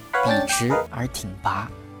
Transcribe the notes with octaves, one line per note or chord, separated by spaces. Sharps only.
B4 C#5 F5 F#5 B5
C#4 D4 G5 A6
G5 D6
G#4 A#4 B4 D#5 F5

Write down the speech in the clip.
笔直而挺拔。